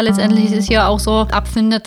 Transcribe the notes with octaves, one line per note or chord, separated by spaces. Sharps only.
G3
B1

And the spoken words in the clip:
letztendlich ist ja auch so abfindet.